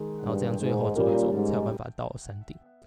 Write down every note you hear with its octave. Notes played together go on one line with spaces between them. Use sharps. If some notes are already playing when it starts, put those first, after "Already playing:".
Already playing: D#3 G#3
G2
G#2
A#2 G3 C#4 G4 A#4
G#2